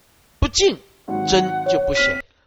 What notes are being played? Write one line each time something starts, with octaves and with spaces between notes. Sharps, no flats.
G#1 D#3 F#3 F#5
C#5
C4 F6 B6 D#7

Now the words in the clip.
不尽，真就不显；